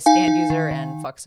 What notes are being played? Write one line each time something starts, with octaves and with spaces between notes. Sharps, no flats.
D#4 F5 G#5
D#4
D#3
D#3